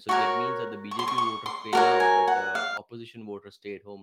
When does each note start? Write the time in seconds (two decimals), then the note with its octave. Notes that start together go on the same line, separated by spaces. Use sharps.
0.09 F#4 A#4 C#5 C#6
0.91 C#6
0.99 C6
1.08 C#6
1.18 C#6
1.46 C6
1.73 F#4 A#4 C#5 A#5
2.00 G#5
2.28 F#5
2.55 F5